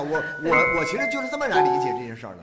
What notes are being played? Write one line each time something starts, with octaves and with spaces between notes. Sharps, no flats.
F#6
B4 C6 E6 F#6 C7 C#7
E5 C7
F#4 F#5 G#5 A5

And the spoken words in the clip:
我 我我其实就是这么来理解这件事儿的。